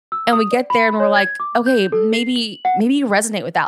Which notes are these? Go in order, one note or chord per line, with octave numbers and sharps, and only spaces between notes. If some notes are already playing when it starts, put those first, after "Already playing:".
E6
D#6
D5
B5
C#5
G#6
D6
G6
A4
C7
F#7
F#5